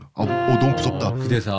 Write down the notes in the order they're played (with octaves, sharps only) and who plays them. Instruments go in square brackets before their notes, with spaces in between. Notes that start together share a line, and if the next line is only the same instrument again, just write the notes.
[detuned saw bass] C#3
[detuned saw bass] C3 [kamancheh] F4
[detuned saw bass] D#3
C#3
A#2
C3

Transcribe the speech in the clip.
아, 어, 너무 무섭다. 어, 그 대사.